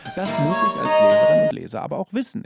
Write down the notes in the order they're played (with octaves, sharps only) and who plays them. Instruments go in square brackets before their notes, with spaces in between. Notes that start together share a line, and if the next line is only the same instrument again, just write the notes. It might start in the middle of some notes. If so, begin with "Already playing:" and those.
[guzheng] G5
G3 A#3 E4
[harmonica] C#5 C#6
[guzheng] D#4 [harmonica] D#5 A#5
[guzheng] G#3